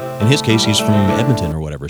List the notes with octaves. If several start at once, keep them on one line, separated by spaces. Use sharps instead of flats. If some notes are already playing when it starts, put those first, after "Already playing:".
Already playing: A2 C3 C4
G3 A3
A2 G3
G3
G3 A3
C3 C4
A2 D3 D4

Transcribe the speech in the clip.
in his case, he's from Edmonton or whatever.